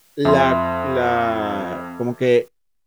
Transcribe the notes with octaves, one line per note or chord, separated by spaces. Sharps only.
F2 E5 C6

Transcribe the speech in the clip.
la, la, como que